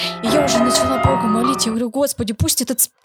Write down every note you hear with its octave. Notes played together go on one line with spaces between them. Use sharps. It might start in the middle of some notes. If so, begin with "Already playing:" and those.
Already playing: A#1 F3 E5
E1 D2 C#3 E3 E5
F5
E5
D#5
E5
D#5
E5
F5
E2 B2 F#3 A#5
D#6
D6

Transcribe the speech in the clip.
И я уже начала Бога молить. Я говорю, Господи, пусть этот